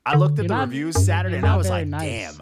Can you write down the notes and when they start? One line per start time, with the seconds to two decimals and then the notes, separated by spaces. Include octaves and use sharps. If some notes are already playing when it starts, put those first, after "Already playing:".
0.13 D3
0.39 G#2
0.95 F#2
1.03 G2
1.43 F#2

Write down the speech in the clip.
I looked at You're the not- reviews Saturday and I was like, nice. damn.